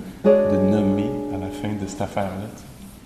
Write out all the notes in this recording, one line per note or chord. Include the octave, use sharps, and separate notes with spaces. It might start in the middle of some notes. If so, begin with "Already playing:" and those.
G#3 D4 F#4 G#4 C#5 D5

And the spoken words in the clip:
de, nommer à la fin de cette affaire-là?